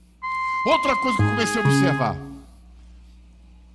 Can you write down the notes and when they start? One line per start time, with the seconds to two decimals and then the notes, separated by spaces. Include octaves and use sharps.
0.24 C6
1.19 G#2 G#4
1.65 C#3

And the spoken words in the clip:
Outra coisa que eu comecei a observar.